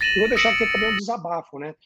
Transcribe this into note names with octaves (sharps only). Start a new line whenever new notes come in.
A6 A#6 D#7 E7 F#7
D#6 E6 A#6 C#7 D7 F#7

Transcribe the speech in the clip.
E vou deixar aqui também um desabafo, né?